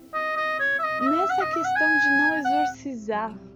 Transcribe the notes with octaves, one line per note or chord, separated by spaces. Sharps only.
D#5
D#5
C#5
E5
D#5
D#5
E5
F#5
D#5
E5
F#5
G#5
F#5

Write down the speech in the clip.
nessa questão de não exorcizar,